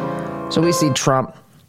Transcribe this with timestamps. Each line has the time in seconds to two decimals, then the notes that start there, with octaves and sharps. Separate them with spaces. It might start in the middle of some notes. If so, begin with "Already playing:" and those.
Already playing: E2 C#3 G3 C5
0.63 C5